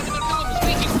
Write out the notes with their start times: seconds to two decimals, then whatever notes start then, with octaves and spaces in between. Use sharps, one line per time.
0.10 D6
0.21 A#5
0.33 D#6
0.44 F#5
0.55 F5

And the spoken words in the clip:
get in there and kill him. He's weak, he's